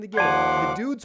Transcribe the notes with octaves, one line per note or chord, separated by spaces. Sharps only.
D#2 F3 D5 F#5 A5 C6 D6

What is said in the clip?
the game. The dudes